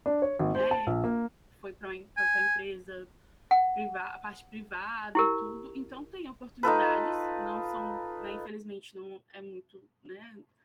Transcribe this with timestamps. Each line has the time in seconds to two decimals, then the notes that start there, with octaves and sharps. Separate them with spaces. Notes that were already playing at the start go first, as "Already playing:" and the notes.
0.06 D4
0.22 C#5
0.39 G#1
0.55 C5
0.71 A5
0.87 A#1
1.04 A#3
2.17 G#5
3.51 F#5
5.15 E4 G4 A#4
6.63 D#4 F4 A4 B4